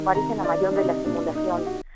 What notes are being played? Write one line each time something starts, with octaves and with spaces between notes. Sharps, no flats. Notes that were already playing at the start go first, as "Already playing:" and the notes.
Already playing: D#3 G3
C3 A#5
D#3
D5
G3
D4
D#4
C3
A#2 D4
A#2
D#4
A#2
G4
F#4